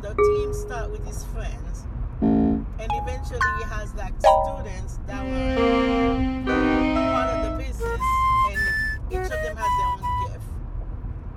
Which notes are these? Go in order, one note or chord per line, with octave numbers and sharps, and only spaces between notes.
G#4
A1
G#5
C6 F#6 A6
C#5 D#5 G5 A#5 B5
C4
A#3
D#3 B3 C4 D#4 G4
E5
A#4
C6
A6
F#4
D#5
B5
B5